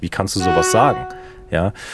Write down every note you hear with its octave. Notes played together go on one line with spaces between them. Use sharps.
F#4